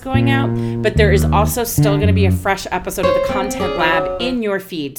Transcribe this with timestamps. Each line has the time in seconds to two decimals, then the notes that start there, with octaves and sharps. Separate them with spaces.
0.14 A#2
0.96 D#2
1.78 D3
2.03 F#2
3.03 C5 C#5
3.29 B3 C4
3.60 C#4 G#4 D5
3.78 F3
3.91 F#3
4.19 F3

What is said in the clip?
going out, but there is also still going to be a fresh episode of the Content Lab in your feed.